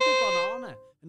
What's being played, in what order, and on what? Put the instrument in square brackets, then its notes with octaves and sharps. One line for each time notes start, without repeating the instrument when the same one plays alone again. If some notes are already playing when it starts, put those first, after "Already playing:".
Already playing: [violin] C5